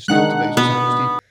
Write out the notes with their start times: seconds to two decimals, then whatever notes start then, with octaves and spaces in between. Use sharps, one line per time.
0.08 D#3 G#3 D4 D#4 F#5 F#6
0.57 B2 B3